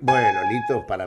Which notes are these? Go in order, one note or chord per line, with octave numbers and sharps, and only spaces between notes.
G#5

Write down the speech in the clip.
Bueno, Lito, para